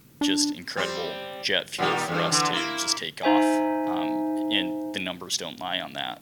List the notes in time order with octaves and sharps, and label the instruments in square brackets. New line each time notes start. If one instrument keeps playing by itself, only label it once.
[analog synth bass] D4
[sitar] G3 C4
A#2 D#3 G3
E2 G2
D3 E3
A#3 E4
[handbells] D#4 C5 E5 G#5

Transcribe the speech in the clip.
just incredible jet fuel for us to just take off. Um, and the numbers don't lie on that.